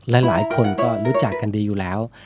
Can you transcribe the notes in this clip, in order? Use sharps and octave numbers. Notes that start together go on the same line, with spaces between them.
E4 B5
A#5
A#4 G5
F#5
E4 C#5
A#4
C#5
B4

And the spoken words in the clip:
หลายๆ คนก็รู้จักกันดีอยู่แล้ว